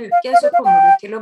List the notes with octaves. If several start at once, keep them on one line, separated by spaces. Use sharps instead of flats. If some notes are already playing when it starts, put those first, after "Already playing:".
F5
F5
D5
F5
G5